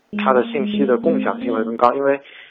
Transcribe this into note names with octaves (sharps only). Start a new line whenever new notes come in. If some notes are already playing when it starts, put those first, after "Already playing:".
G#3
A#3
G#3
G#3
A#3
G#3 C4
A#3
C4
A#3